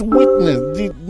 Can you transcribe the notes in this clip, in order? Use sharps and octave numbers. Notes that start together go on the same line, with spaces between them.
D4 G4 C5 E6